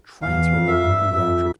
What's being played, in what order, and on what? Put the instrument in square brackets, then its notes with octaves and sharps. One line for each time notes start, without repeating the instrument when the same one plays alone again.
[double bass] E2 [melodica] F5
[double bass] F2
[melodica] E5
[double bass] G2
[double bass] F2 [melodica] E5